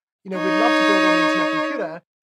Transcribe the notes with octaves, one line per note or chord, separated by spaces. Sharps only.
D#4 C#5